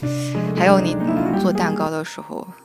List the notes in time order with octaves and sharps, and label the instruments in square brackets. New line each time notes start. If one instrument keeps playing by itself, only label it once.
[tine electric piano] C3 [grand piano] D4
[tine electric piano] F3 [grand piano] G#3
[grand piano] A3
G#3
[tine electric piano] F#3 [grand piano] D4
[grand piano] D#4
D4
[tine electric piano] A#3 [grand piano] D#4
[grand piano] E4
F4
F#4
[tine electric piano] G3 [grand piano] G4
[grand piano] G#4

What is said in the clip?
还有你你做蛋糕的时候